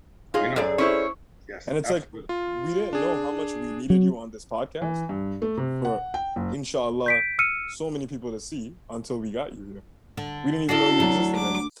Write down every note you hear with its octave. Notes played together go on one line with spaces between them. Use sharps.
D#4 F4 G#4 D#5
F#2 G#4 A4 D5
C#4 E4 C5 C#5
F4
D4 G#4
F#3
E3
G2
A3
C3
F#5
G5
F#1
G6 B6 D7
E6 F6 C#7 D#7
D3
E4 F#4 A4 D5 D#5 C7
D2 F#3 D4
D6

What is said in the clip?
We know it. Yes. And it's absolutely. like we didn't know how much we needed you on this podcast for inshallah so many people to see until we got you here. We didn't even know you existed, and